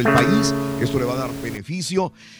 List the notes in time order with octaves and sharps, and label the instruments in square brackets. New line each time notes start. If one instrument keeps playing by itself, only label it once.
[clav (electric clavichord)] C#3 A3